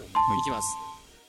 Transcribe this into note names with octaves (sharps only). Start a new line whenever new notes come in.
A5 C6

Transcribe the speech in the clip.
はいいきます。